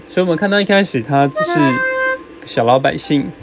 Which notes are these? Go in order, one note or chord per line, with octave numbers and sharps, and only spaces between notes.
D#5
F4
E4
C5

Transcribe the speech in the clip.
所以，我们看到一开始他只是小老百姓，